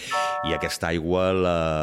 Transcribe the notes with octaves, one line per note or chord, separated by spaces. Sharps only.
D5 F#5 A#5 C#6 E6 A6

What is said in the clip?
i aquesta aigua la